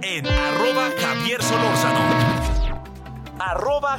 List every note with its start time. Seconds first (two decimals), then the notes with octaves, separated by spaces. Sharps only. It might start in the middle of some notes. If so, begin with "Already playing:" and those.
0.24 D4 C5
0.98 A#3
1.40 B2 A#3 D#4 C#5 E5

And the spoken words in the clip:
en arroba Javier Solórzano. Arroba